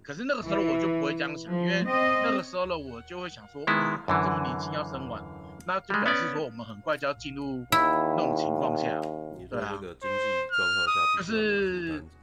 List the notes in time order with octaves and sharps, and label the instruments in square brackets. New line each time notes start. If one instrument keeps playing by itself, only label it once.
[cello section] E3
F3
C4 D#5
[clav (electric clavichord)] D#3 G#3 B3 E4
F#2 D3 E3
G3 G#3
B3 C#4 D5
[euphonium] D#2 [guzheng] E4
[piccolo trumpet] C5
F6
D#6